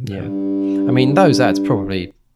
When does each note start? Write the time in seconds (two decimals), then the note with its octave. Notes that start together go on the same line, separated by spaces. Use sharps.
0.22 G2